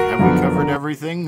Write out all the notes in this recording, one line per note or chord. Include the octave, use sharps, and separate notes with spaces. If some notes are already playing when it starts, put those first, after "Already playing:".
Already playing: F#4 A#4
F#2 D3 F3 B3
D3